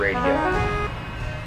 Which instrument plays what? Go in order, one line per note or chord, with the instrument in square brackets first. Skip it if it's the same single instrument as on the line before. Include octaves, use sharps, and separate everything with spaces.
[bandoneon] B3
C#4
D#4
F#4
G#4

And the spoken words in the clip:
radio.